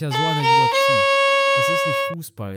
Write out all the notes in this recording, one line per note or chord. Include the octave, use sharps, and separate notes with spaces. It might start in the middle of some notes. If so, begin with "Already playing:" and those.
A4
A#4
C#5